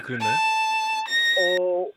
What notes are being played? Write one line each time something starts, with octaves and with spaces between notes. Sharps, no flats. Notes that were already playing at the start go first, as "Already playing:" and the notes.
A5
A#6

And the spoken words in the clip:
그랬나요? 어